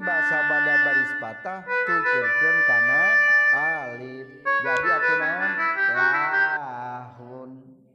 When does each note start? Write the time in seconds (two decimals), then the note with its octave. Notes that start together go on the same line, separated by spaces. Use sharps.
0.02 D4
1.68 B4
1.87 A4
2.05 B4
2.23 D5
4.46 C#5
4.65 B4
4.84 A4
5.02 B4
5.21 C#4
5.39 D4
5.58 E4
5.76 G4
5.95 F#4
6.13 E4
6.32 G4